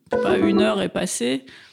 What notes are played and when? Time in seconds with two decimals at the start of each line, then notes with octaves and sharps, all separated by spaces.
0.12 A3 B4
0.28 A3 F#4
0.42 E4
0.52 A3 F#4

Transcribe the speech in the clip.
puis, pas une heure est passée,